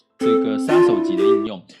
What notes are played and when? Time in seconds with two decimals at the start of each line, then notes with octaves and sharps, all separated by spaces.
0.21 C4 A4
0.69 D4 F4
0.86 F4
0.93 E4
1.18 G4